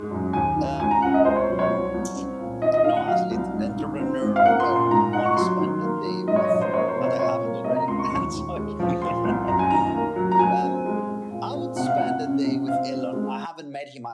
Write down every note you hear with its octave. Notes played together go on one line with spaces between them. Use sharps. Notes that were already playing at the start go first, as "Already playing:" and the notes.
Already playing: G#2 G#3
F#2
D#2 G#5
D#3
C#2 G#5
A#5
C#4 F#5
D#5
C#2 C5
C#5
F#3
C#5
C2
C2
C4
A#2
D#3 D#5
D#5
D#3 F5
F#5
F#3 F5
C2
G#2
D#3
C4
G#2
F5
A#3 F#5
C6
A#2
C6
G#2 A#5
D#4 F#5
C#6
F#3 C6
D#3
A#3
F#3
G#2 D#5
C#5
D#5
F3
C5
A#3 C#5
C5
C3
C#5
A#2 C#5
A#3
C3 D#5
A#5
C#2 C6
C#6
D#2 C#6
D#2
G#3
F3
A#2 C6
C2
F#2 A#5
G#5
D#3 A#5
A#3
F#3
A#5
F#3 G#5
C4
G#3
G#3
A#2
C4
C3 F#5
F5
C3 F#5
C#4
C3
C4 F5
C4
G#3